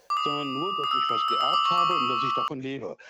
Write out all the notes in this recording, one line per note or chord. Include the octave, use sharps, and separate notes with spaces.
D6
D#6
D#6
E6
D#6
E6
D#6
D6
C#6
D6
D#6